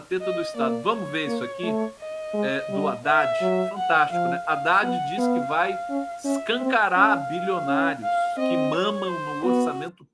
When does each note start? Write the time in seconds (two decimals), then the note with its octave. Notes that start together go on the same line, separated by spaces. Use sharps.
0.21 D#5
0.56 A#3 D5
0.92 C#5
1.27 A#3
1.63 A3
1.99 D#5
2.34 G#3
2.69 G3
3.05 E5
3.41 F#3
3.76 F#5
4.12 F3 F5
4.47 F5
4.83 B3 F#5
5.18 B3 F5
5.90 C#4
6.25 C#4 E5
6.61 C4
6.96 C#4 F5
7.67 C#4
8.02 F5
8.38 C4 D#5
8.74 C#5
9.09 C5
9.44 B3 F#4